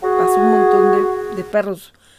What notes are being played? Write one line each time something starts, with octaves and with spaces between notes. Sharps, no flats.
F#4 G#4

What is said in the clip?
pasó un montón de, de perros.